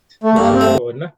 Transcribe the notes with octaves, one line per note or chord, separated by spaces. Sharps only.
A3
G2 A#3
C4
A3